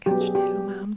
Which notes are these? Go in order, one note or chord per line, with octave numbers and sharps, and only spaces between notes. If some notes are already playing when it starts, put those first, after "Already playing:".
F#3 B3 G4
G#4
G4